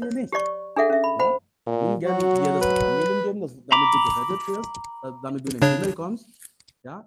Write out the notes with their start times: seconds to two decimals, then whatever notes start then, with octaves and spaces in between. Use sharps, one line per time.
0.02 C#5
0.32 G4 C#5 D5 C#6
0.76 D4 G#4 A4 E5 F#5
0.90 C#4 E5
1.04 B5
1.19 C5 F#5 B5
1.67 A#2
2.06 F#3 F#4
2.61 B4
3.72 A#5 B5 D6
5.62 C#3 D4 C#5